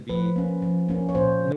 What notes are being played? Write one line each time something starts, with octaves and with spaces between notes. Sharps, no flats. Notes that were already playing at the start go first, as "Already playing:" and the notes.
F3 B4
A#3 C#4
F3
A#3 C#4
C#5
A#2 C5